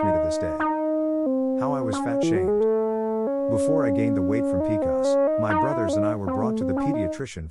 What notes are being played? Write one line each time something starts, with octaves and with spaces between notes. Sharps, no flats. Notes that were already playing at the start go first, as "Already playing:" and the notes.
Already playing: D#4
D#4
C4
C#4
E3
F#3
G#3
A3
C#4
D#4
C4
C#4
D#4
D#4
E4
C#4
D#4
C4
A3
C4
C#4
D#4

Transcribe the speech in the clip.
me to this day. How I was fat shamed. Before I gained the weight from PCOS, my brothers and I were brought to the pediatrician